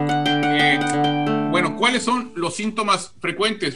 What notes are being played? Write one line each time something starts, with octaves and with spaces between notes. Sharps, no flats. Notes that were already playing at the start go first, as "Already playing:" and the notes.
Already playing: D3 B3
F#5
D3 G5
F#5
B3 G5
F#5
D3
G5
A3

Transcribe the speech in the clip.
Eh, bueno, ¿cuáles son los síntomas frecuentes?